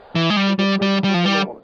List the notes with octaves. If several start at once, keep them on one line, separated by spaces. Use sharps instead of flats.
E3
G#3
G3
G3
G3
G3
F3
G3